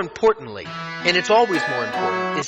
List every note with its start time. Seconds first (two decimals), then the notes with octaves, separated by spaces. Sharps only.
0.66 E3
1.01 B3
1.53 D5 D#5 G#5
1.93 F#3 E4 F#4